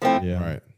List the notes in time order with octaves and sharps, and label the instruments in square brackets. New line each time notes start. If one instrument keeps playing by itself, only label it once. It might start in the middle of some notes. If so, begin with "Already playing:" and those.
[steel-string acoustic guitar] F3 A3 C4 E4